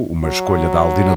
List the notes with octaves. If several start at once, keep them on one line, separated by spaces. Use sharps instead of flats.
F#3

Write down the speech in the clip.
uma escolha da Aldina